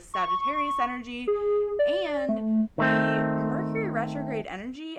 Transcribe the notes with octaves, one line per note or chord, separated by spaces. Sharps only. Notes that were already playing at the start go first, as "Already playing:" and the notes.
C#6
G#4
D5
A3
D#3 A3 C4